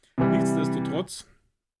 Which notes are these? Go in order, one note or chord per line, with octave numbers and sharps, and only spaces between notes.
C3 E3 G3